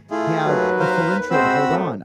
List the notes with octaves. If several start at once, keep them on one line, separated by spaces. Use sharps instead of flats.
A3 E4 F4 G#4
D#2 F#3 B4
A#4 C5 F5
C3 G#3 C4 F#4 C5 B5 E6
F#2 F3 A3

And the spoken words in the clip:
have the full intro to Hold On.